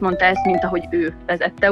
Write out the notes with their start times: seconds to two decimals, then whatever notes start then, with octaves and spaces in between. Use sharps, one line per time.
0.12 D5
0.36 G5
0.45 F#5
0.54 E5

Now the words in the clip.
mondta ezt, mint ahogy ő vezette.